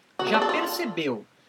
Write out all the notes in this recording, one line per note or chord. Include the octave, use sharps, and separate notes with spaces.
F#4
A#3
D4
A4
F4